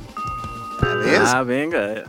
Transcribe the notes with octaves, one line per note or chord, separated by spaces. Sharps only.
D#6
A#2 F#4 G#4 E6 G6 F7
F3 G3 A#3 D4 C5 D#6 G6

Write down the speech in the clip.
A ver, Ah, venga.